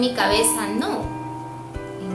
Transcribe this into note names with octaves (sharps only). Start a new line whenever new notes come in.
D#4 B5